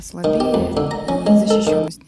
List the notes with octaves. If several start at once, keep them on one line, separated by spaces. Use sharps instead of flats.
D#3
G4
F2
D3
A#5
C#4
G#3
A4
D#3